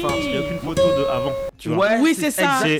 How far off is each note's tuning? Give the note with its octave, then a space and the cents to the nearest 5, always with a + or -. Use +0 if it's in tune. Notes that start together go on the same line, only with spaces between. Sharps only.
C#5 +45
C#5 -30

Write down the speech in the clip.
parce qu'il n'y a qu'une photo de avant tu vois Ouais, oui, c'est ça, c'est